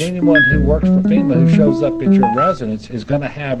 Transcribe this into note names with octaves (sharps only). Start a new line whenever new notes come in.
D4
G#6
B1
F#3
G#3
C#4
E3
G#3
E4
G3
G#5
E6